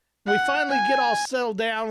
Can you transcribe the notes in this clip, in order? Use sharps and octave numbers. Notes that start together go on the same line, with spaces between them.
F#5
G#5